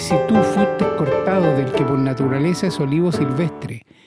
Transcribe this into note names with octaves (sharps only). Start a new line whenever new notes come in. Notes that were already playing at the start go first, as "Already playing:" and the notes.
Already playing: E2
G4 C5
D3 G3 G4 C5
G4 C5
E2 A4 D5
C5
A4 D5
D3 G3 D5
G4 C5
D2 E4 A4
D3 A3
D2
D3 A3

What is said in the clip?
si tú fuiste cortado del que por naturaleza es olivo silvestre,